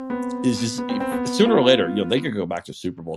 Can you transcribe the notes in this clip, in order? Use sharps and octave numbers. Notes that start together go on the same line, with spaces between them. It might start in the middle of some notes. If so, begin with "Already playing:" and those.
Already playing: C4
B3
B3
C4
C4
B3
F4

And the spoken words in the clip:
is just sooner or later, you know, they could go back to Super Bowl.